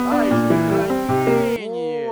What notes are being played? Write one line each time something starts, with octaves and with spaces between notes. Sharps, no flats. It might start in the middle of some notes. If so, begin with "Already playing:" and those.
Already playing: B3
D4
A#2
E3
G3
C4
C3
A#3